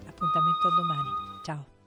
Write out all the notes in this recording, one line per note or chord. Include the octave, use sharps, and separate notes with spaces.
D#6